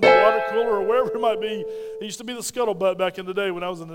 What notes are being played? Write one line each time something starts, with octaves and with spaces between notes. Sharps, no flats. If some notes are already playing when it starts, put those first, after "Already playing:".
A4 C5 C#5 E5 G#5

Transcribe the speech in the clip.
the water cooler or wherever it might be. It used to be the scuttlebutt back in the day when I was in the